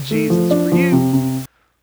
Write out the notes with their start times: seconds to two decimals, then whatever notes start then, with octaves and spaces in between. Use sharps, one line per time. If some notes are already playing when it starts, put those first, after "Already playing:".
0.11 A3
0.30 F3
0.51 D4
0.72 F3
0.92 C3
1.13 C3